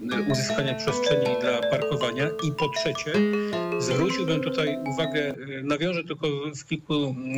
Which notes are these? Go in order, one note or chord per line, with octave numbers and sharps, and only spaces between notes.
G#3 D6
E5
A3 E5
E5
B3 D6
D5
A3 A5
D5
D5
A4
C6
A4
D6
B5
E5
D6
G#3 G#4
G#4
F3 E5
G#4
C4 B4
C6
B4
B4
E5
G#5
E5